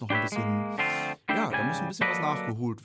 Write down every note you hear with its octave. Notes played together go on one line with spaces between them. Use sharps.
D4 G4 B4 C#5 E5
G#3 A#3
D3 F3 A3 C4 F4
G3 A3 D4 G4 E5 G5
G#2 C#3 G3 G#5
F#3 A#3 A4 B4 D5 D#5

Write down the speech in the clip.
noch ein bisschen, ja, da muss ein bisschen was nachgeholt